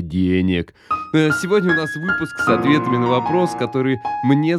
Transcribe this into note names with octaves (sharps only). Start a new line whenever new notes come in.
D#6
F6
G#6
F6
F6
C2 A#2 F3 D#6
C6
C6
A#5
G#5
G#5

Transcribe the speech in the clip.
денег. Э, сегодня у нас выпуск с ответами на вопрос, который мне